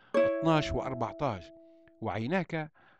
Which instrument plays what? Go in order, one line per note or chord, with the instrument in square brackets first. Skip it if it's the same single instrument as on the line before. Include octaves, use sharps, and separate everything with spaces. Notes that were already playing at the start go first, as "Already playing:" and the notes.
[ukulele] E4 C#5